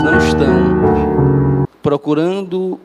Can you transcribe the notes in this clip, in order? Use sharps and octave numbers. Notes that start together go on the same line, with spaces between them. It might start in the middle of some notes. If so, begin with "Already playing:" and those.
Already playing: D#2 D#3 F#6
D#2
F#3
D2
C#3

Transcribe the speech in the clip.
não estão procurando